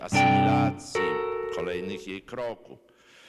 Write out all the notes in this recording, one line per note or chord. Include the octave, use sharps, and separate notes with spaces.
G2 C3 D4 A4 G5
F#4 A4 A#4